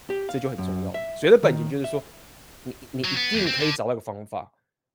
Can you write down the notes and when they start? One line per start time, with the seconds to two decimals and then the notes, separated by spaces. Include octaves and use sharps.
0.10 G4
0.29 F5
0.58 F#2
0.94 E5
1.43 D#3
1.84 E5
3.04 F#3
3.17 B3
3.34 E2
3.47 C4
3.61 D3